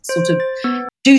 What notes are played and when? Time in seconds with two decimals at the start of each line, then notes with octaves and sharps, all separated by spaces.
0.09 C5
0.40 A6
0.64 B3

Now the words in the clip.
sort of do